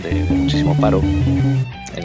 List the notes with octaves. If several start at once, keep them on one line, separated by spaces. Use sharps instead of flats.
F2 D4
D2 C#4
D3
D4
D3
C#4
D2
F2 D4
C3
C#4
C3 C#4